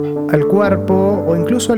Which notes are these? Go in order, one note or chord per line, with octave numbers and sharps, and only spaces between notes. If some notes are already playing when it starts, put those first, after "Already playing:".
Already playing: D3
D4
A3
G2
D3
D4
A3